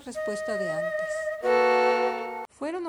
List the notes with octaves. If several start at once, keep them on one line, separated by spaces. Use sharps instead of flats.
D#5
A#3 F#4 A4 B4